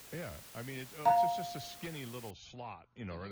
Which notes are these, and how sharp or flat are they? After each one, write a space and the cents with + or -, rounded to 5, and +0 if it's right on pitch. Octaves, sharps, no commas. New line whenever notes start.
F5 +0 A#5 +0